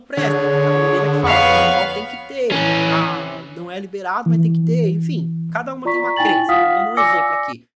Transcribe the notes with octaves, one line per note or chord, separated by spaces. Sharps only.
D3 G#4 C#5
F2 B3 B4 C#5 F5 C#6
E3 C#4
E3
F4 D5 A#5 C#6 B6
D#4 E4 G5 G#5 A6 F#7
F4 F5 F#5 D#6 F6 B6
D5 G#5 D6 E6 A#6 C#7